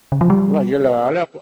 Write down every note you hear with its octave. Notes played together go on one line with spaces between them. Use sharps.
C#3
F3
G3